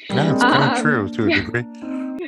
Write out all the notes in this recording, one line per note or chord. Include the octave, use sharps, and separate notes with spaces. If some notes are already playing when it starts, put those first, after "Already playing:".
G3 A#3
D4
G#3 C4
A#3 D4
C4 D#4